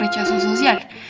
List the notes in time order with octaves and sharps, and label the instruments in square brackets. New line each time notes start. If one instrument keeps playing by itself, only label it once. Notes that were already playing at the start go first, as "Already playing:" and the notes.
Already playing: [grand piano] F4 G#4 [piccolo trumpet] F5
[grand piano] F#4
F4